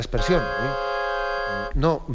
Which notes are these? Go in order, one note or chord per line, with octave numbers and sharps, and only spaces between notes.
G#4 C5 C#5 F5 G#5 G6